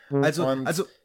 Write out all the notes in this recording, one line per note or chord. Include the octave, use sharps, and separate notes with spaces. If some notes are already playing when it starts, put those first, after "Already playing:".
C#3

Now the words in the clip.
also, Und also,